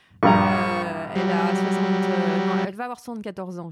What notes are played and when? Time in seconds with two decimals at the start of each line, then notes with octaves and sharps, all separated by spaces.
0.23 A#1 G2 A#5 C#6
1.16 F#3 G3